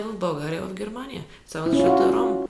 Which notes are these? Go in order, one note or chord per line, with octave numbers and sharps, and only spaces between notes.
E4
C#4
F4
F#4